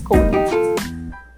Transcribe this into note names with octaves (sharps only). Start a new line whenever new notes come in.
A2 G3 A#3 C4 D#4
D#4 G4
F4 A4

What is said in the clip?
Code.